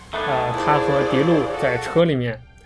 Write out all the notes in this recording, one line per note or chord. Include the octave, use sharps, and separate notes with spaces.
D#3 A3 B3 D4 G#5
A#2 E4 G#4 C5 D5
F#4 A4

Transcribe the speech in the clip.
呃，他和迪路在车里面，